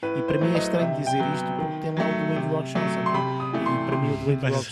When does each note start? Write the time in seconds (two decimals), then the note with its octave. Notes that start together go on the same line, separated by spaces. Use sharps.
0.02 A2 B4
0.28 C5
0.41 F#3 A3
0.55 D#5
0.80 C3 E5
1.07 G5
1.20 F#3 B3
1.33 G5
1.59 D#3
1.97 F#3 A3
2.36 C3
2.75 F#3 A3
3.06 C6
3.14 C3 B5
3.40 D#6
3.53 E3 A3
3.66 C6
3.92 C3 C6